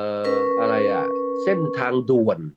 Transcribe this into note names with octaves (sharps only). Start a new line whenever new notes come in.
C#4 A#4 B4 C#6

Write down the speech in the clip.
ออะไรอะเส้นทางด่วน